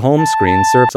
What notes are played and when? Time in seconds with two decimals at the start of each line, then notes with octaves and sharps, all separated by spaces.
0.18 A5
0.47 A5